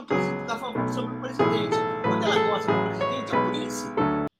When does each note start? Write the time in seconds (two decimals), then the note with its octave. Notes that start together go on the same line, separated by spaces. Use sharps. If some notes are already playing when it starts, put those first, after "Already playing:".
0.10 C#2 C#3 F#3 B3 G#4
0.75 B1 B2 A3
1.39 B1 A2 E3 A3 G#4
1.72 A4
2.04 A1 A2 F#3 A3 B4
2.27 G#4
2.36 A4
2.68 A1 A2 F#3 G#4
3.01 C#5
3.32 B1 B2 G#3 B4
3.97 D2 D3 F#3 A3 A4